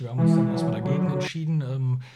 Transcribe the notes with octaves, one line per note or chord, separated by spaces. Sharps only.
E3 G#3
F#3
D3 F#3